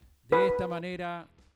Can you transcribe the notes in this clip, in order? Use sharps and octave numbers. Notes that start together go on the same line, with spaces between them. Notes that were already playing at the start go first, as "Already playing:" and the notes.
B4